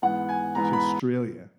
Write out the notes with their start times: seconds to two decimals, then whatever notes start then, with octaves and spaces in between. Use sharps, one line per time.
0.02 G#2 E3 B3 F#5
0.29 G#5
0.55 G#2 E3 B3 A#5
0.73 B5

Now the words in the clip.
to Australia.